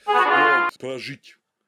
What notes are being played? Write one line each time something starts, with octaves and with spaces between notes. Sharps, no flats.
G#4
B3
F#4
D4
F4